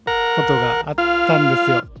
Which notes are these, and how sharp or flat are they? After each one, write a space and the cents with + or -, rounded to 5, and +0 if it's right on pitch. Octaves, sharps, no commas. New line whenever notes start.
A#4 +0 F#5 -25 A#5 +0
F4 -20 F5 +0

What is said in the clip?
ことがあったんですよ。